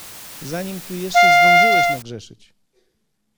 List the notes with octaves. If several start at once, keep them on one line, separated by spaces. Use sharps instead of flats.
F5